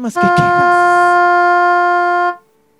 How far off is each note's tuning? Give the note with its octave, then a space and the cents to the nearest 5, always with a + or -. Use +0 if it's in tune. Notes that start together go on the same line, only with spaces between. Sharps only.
F4 +15